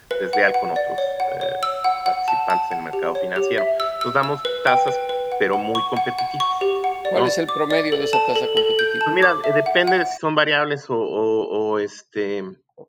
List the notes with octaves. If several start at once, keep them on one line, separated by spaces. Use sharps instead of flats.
B4
F#5
F#5
D5
C#5
F#5
C#5
E6
F#5
F#5
A5
A5
F#5
G4
C#5
G4
E5
E6
E6
E6
B4
G5
B4
B4
F#5
F#5
C#6
F#5
F#5
C#6
G4
F#5
D5
D5
D6
D5
A4
A5
A4
A4
G6
A5
D6
E5
F#5
F#5